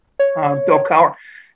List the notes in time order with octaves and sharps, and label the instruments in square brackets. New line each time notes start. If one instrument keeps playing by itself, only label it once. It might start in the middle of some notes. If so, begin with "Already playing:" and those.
[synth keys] C#5